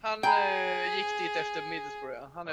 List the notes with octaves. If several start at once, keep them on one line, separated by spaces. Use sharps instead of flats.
G#4 G5 G#5 A#5 B5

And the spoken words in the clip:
Han uh, gick dit efter Middlesbrough. Han, ja.